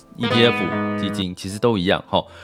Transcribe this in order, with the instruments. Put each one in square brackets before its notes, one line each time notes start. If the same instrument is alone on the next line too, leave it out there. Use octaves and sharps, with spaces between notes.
[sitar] A#3
[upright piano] G#2 [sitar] B3
[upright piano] G#2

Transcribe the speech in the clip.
，ETF。基金其实都一样哈，